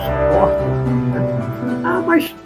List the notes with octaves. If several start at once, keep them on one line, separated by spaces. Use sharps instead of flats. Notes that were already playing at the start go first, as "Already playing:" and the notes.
Already playing: C2 G3
D4
G3
C3
B2
G3
A2
B3
E4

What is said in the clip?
suportam. Né? Ah, mas